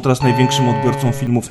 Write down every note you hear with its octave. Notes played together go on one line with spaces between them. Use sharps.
C#3 A5